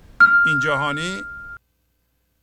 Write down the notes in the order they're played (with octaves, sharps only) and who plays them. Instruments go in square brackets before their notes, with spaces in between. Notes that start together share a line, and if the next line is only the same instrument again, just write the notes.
[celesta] F6